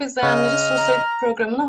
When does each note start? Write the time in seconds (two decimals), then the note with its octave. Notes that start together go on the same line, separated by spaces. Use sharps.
0.23 C#3 D#5 F6
0.77 A#5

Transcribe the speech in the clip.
izleyenleri, Sosyal Hukuk programına